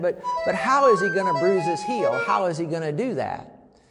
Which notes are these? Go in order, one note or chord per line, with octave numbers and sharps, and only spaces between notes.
B5
E5
G5
C#6
G6
B5
E5
G#5
G#5
C#5
A#4
C#6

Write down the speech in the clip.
But, but how is he going to bruise his heel? How is he going to do that?